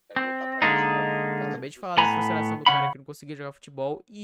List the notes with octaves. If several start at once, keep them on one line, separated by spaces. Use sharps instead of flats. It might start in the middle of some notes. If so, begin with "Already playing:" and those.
C4
D3 G#3 A#3 D4 D#4
A2 B3 G#5 A#5 B5
C#3 C#4 F#5 B5